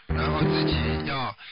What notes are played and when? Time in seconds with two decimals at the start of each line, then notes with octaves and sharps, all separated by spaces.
0.10 D#2
0.41 D#3 G3
0.72 D#2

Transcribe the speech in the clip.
然后自己要